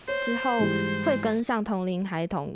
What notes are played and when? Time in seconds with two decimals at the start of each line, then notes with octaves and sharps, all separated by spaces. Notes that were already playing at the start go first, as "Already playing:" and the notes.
0.08 C5 C#5
0.59 G#2 E3 G3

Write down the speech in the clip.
之后会跟上同龄孩童。